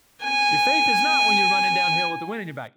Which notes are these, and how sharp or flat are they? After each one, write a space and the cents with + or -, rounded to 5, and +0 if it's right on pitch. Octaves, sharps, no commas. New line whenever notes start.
G#5 -15